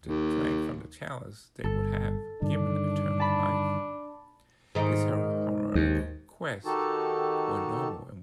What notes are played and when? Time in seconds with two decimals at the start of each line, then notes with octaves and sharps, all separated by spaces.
0.04 D#2
1.64 G1 A4
2.42 G2 D3 D#3 D4
3.20 A5 B5
4.75 G#2 D#3
5.75 D#2
6.65 D#3 D#4 F#4 G4 A4 A5